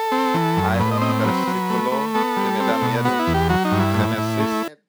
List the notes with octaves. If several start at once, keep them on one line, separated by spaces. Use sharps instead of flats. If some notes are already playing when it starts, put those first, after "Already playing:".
Already playing: A4
C4
E3
F#2
A2 B4
D#5
C5
C4 D#5
F#3 B4
F#3
A3
A3
B3 A4
G3
C4
B2
B3 F#4
E4
E2
G4
F#3 F#4
D#4
G2
E4
A2
A2
A3